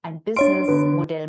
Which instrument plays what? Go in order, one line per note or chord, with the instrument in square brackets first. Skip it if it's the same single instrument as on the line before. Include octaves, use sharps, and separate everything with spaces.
[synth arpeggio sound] D4 C#5 D7 [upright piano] C6
[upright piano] D3 B3